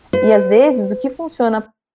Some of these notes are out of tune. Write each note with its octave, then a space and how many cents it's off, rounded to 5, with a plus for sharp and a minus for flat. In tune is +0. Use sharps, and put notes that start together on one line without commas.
C5 -45